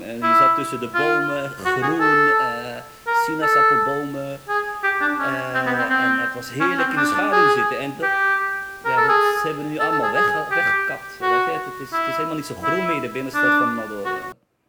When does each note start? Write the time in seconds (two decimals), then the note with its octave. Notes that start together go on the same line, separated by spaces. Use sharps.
0.23 E4
0.95 F4
1.65 F#4
1.82 G#4
2.00 A4
3.07 A#4
3.42 A4
4.49 G#4
4.84 G4
5.01 D4
5.19 C#4
5.55 C4
5.66 B3
5.78 C4
5.90 C4
6.60 C#4
6.79 C4
6.97 D4
7.15 D4
7.33 G#4
8.03 G4
8.85 A#4
8.97 A4
9.09 G#4
9.80 A4
9.92 A4
10.04 G#4
10.16 G#4
10.51 G4
11.22 F#4
11.93 E4
12.64 E4
13.35 D4
14.05 F#4